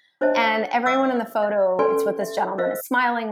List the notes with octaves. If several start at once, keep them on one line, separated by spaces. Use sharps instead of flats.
D4 C5 C#5 D#5 E5 A5
E5 D6 E6
E5
C#4 A4 B4 D5 G#5 C6
E5
A#4 C5 D#5 F5